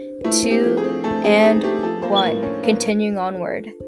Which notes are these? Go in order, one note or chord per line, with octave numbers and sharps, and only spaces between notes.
A3 E4
C4
G4
F3
G#4
C4
A3 A4
C4 G#4
D#4 G#4
A3 G4
F3 A4
A#3 C5
B4
A2 A#4
C#4
A#3 B4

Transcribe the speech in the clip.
2, and 1. Continuing onward.